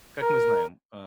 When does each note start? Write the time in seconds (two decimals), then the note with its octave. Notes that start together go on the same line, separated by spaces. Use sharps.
0.22 A#4